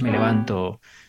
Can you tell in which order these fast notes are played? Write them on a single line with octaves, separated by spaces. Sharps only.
C#4 B3 G4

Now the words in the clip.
me levanto,